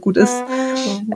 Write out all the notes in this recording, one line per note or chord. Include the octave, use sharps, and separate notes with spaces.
B3
C4